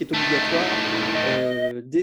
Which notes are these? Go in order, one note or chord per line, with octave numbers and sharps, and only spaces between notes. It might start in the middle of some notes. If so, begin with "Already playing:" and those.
D#3 A3
D#2 E4
D#5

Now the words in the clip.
est obligatoire dès